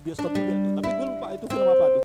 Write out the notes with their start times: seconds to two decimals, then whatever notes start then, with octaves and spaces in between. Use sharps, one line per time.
0.19 D4
0.35 G3
0.83 E4
1.50 C4